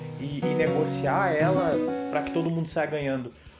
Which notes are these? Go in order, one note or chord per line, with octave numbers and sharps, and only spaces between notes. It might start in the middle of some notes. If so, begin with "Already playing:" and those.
Already playing: B2 D#3
F#3 B3
C#3 F#3
B2 D#3
C#4 F#4
B3 D#4
C#4 F#4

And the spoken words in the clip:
e, e negociar ela para que todo mundo saia ganhando.